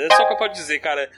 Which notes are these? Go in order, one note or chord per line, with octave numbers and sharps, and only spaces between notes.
C5 D#5 G5 G#5